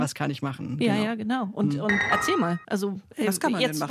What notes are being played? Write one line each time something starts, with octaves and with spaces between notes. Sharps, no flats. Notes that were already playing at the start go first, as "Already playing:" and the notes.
A#6
A#6
D#6